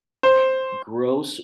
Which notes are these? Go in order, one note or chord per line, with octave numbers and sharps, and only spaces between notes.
C5